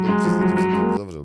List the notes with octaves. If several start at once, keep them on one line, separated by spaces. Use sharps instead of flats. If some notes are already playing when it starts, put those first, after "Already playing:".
Already playing: F#3
G#3
F3
F#3
F#3
G#3
A#3